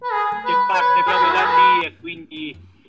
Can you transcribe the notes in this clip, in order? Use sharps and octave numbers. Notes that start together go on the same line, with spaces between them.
B4
G#4
B4
C#5
B4
G#4
B4
E4
F#4
G#4
B4